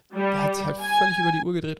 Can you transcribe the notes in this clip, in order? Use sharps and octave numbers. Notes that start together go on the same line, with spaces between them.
G3
G#5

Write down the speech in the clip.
der hat sich halt völlig über die Uhr gedreht.